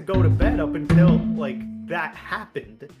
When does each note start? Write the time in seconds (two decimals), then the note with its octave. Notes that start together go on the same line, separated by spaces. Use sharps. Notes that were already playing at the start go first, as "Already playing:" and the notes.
0.14 G#1
0.41 D4
0.90 E3
1.08 A3